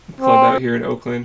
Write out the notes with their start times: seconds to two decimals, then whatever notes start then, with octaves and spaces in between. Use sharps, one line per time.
0.21 C4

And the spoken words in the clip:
club out here in Oakland.